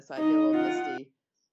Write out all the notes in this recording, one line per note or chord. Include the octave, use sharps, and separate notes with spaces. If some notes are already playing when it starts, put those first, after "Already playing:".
D#4 D#5
F4 F#5